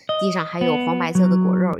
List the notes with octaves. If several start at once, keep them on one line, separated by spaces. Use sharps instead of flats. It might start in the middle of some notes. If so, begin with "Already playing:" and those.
D#5
B3
F#3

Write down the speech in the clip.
地上还有黄白色的果肉。